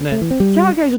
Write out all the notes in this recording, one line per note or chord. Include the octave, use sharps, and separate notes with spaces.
A3
E3
C4
G3